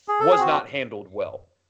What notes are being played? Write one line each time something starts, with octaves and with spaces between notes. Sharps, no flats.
G#4
A4
G#4
C4 F#4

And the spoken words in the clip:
was not handled well.